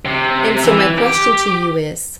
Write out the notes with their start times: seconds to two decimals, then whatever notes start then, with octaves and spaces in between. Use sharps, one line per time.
0.05 C3
0.64 E3
0.99 G4